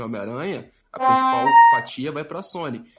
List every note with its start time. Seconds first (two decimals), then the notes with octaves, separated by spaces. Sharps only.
1.00 C4
1.45 A#5